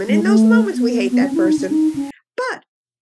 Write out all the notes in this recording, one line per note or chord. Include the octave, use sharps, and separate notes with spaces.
G#3
A3
B3
B3
C#4
E4
D#4
C#4
D#4
C#4